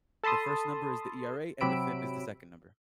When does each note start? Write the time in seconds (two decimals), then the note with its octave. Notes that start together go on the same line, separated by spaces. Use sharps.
0.23 A4 A5 B5 C6 D#6
1.60 C3 F#3 G4 B5 E6 D7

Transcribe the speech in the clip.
the first number is the ERA and the FIP is the second number.